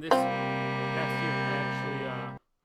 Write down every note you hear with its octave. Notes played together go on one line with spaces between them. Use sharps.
C3 G3 A#3 C4 F4